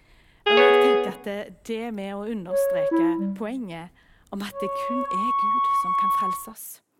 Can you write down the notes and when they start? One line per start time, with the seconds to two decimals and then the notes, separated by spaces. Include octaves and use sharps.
0.46 G#4
0.57 B3 C#5
2.48 C#5
2.91 E4
3.18 G3
4.54 C#5
5.07 C#6
5.83 C#6